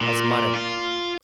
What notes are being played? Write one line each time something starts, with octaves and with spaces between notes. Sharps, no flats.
A#2
F4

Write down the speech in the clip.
a zmarem.